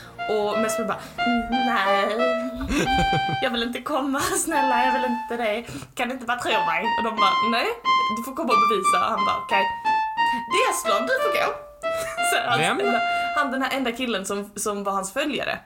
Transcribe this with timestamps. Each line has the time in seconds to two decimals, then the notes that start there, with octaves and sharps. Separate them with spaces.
0.19 F5
0.52 E5
1.18 F5
1.52 G5
1.86 D5
2.19 E5
2.86 G5
4.53 A5
6.52 A5
6.84 A#5
7.18 C6
7.85 C6
8.51 D6
8.85 D6
9.18 C6
9.51 A#5
9.85 A5
10.17 A#5
10.51 C6
10.85 E5
11.18 D5
11.84 E5
12.18 F5
12.51 G5
12.84 F5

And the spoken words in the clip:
Och Mesmer bara nej, jag vill inte komma snälla, jag vill inte det. Kan du inte bara tro mig? Och de bara nej, du får komma och bevisa. Och han bara okej. Dieslon, du får gå. Så Vem? Enda, han den här enda killen som, som var hans följare.